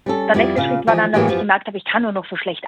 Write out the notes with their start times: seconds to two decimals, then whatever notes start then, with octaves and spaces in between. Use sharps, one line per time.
0.06 G3 C#4 A4
0.34 F2 G3 B3 E4 D5
0.56 A#2 C#3 F5
0.87 E3 F3 D#5
1.14 A2 E3 F#3 A#3 G4 G#4
1.28 F#2 F3 B3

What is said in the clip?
der nächste Schritt war dann, dass ich gemerkt habe, ich kann nur noch so schlecht